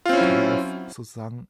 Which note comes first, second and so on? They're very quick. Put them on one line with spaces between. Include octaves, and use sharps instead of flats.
F4 C4 C#4 E4 F#3